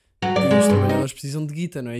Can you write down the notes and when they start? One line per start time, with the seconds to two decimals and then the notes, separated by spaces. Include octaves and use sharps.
0.22 F#3
0.36 D5
0.51 G#3
0.70 G2
0.89 D#4